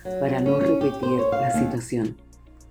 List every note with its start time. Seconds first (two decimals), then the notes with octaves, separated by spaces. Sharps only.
0.05 F#3
0.46 C#4
0.61 C#4
0.81 G4
1.03 C5
1.19 C#5
1.32 F5
1.54 D#2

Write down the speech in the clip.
para no repetir la situación.